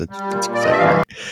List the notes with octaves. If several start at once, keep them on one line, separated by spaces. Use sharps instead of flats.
G3
A#2
A#2
D5
G2 D#5
E5
E3 F5